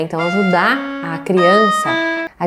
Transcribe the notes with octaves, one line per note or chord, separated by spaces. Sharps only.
F5
C#4
D#5
E4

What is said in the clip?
Então ajudar a criança a